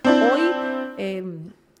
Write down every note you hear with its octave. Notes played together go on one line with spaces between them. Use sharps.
C4 D4 E4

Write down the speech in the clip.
Hoy, em,